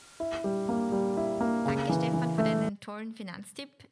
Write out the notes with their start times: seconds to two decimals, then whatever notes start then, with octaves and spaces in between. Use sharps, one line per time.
0.20 E4
0.44 G3
0.69 A#3
0.92 G3
1.17 E4
1.40 A#3
1.66 C#3
1.89 E3
2.13 E3
2.38 A3